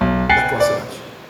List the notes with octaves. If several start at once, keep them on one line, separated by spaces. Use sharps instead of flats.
B1
G5 G#5 F#6 A6 C7 C#7
D5